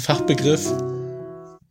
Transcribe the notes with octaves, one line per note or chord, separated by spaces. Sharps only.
F#3 D#4 F4
G2
C3 E4 F#4
E3
E3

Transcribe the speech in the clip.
Fachbegriff